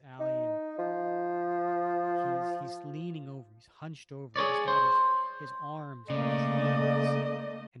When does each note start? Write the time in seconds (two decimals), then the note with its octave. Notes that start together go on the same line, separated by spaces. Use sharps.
0.20 D#4
0.79 F3
4.36 G#4 B4 C#5 D5
4.68 C5
6.10 C#3 A3 A#3 D5 D#5